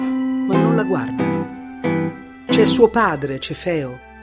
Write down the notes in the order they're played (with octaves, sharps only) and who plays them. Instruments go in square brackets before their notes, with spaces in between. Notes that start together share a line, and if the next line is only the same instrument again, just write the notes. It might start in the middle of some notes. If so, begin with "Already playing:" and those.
Already playing: [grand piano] C4
[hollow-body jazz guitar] E3 B3 F#4 C5
G2 E3 B3
G2 E3 B3
[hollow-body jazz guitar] G2 E3 B3 [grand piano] C4